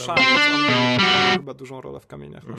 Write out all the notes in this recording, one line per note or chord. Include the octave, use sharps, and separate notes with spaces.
C4 C5
D4
B2
G3 F#4